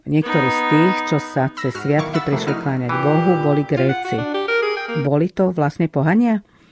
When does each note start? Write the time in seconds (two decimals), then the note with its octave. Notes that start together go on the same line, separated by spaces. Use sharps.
0.22 B3 D#4
1.57 B5 E6 A#6
1.75 G#2 F#4 F6
1.97 B1 D#3 E4 F5 C#6 D6
2.13 E5 F#5 B5 E6 A6
2.32 C3 F3 G3 A3 A#3
2.47 D#4 E4 F#4 B4 F6
2.89 A#2 E3 G4
3.77 F4
3.89 F#5
4.05 F#4
4.18 D4
4.34 G4
4.49 A#4
4.63 G#4
4.77 G5
4.89 A#3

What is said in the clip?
Niektorí z tých, čo sa cez sviatky prišli kláňať Bohu, boli Gréci. Boli to vlastne pohania?